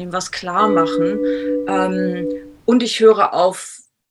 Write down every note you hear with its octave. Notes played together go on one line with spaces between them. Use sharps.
D4 B4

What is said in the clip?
ihm was klar machen. Ähm, und ich höre auf